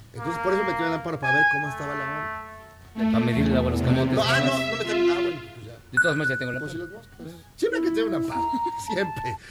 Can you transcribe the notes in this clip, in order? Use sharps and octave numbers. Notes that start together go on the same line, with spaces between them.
A#3
G#5
A3
A3
E2
C3
E5
F4
F#6
E4
A#5
A5